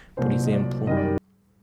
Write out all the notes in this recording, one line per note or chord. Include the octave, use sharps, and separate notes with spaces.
C2 A#2 F#3 C5
D#5
D5
F#2 D#3 G3 D#5
D5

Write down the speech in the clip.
Por exemplo,